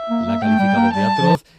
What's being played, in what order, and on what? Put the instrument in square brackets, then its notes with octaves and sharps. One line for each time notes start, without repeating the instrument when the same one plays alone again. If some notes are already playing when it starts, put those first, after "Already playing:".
Already playing: [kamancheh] E5
[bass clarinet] A#3
A#3
[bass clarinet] A3 [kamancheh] G5
[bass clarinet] G3
A#3
[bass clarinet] G3 [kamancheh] A5
[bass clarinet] F3